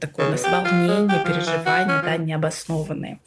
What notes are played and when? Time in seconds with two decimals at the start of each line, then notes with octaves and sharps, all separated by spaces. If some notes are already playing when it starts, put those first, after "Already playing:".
0.19 C#3
0.33 B2
0.44 G4
0.65 F4
0.88 G#3
1.09 G4
1.24 F3
1.47 E3
1.66 F#4
1.88 C#4
2.02 F3